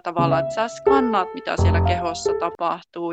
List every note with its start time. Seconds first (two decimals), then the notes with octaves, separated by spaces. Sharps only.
0.18 C#3
0.31 E5
0.86 A4
1.58 F1
1.85 F5
2.25 A4